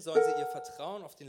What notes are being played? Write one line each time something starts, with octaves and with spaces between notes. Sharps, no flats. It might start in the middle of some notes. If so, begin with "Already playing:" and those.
A4 A#4 F#5